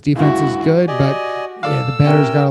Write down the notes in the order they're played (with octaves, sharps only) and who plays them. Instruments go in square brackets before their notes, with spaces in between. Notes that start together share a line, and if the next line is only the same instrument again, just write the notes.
[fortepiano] D2 G2 C#3 [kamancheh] E4 F#4
[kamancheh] F#4 [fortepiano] G4 [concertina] D5 D#5 G#5
[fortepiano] A4 D5 F5 [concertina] E6
[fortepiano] C3 C#4 [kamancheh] A#4 G5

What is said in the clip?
defense is good, but yeah, the Bears got a